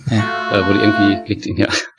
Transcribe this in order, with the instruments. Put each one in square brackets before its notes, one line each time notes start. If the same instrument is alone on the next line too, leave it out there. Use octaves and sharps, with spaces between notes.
[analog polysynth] A3 F4 [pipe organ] F#4